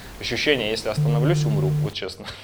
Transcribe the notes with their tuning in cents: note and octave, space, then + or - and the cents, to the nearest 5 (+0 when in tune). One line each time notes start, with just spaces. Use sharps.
D3 +25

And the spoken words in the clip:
Ощущение, если остановлюсь, умру, вот честно.